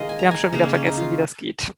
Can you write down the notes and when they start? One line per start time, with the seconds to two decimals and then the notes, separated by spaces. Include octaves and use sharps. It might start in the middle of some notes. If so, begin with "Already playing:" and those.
Already playing: D#3 G#3 D#5 F5
0.09 G#5
0.19 A#5
0.31 G#5
0.53 C#3 A#3 D#4
0.64 C#4
0.74 C#4
0.86 D#4
0.97 F4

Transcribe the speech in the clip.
Wir haben schon wieder vergessen, wie das geht.